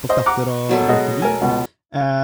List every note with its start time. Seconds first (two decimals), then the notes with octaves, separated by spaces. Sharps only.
0.09 C5 D#5
0.26 F#5 A#5 D6
0.69 B2 F#3 A4
0.88 G#3 F#4 D#5
1.22 A4 A#4 G#5
1.41 C#2 B2